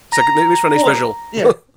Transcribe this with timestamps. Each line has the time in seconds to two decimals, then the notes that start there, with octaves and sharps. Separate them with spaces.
0.12 A#5 A#6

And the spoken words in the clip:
It's like, it makes for a nice Well, visual. Yeah.